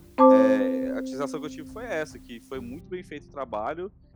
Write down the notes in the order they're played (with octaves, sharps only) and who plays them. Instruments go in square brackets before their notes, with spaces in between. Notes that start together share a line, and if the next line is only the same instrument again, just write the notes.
[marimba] C4 C5 A5 D6